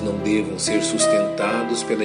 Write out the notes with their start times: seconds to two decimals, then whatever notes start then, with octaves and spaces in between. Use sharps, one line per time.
0.19 G4
1.00 D#5
1.40 C5